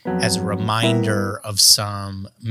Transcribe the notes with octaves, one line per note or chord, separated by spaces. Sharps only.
F2 F#3 B3
G3 B3 E4 A#4 E5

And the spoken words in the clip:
as a reminder of some